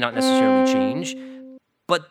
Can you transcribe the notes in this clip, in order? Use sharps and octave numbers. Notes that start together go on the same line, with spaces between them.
C4